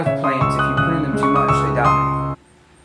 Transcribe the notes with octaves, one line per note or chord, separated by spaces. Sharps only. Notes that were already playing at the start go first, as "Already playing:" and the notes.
C#3 C#5 E5
C6 D#6
C#2 C#6 E6
D#6 F#6
C#3 D#6 F#6
G#3
C#6
D#6
C#2 C#6 E6
C#2 C6 D#6